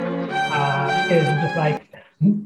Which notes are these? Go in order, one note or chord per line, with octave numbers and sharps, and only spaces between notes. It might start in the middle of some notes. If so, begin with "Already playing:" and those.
Already playing: F3 A#3 C#4
D3 F#3 A3 G5
G5
G3 C4 G#5